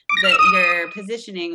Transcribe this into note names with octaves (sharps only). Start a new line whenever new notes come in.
D6
A#6
F6
E6
D#6